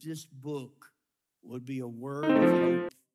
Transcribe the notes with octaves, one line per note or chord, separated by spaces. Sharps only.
D#4
C4
A3
F3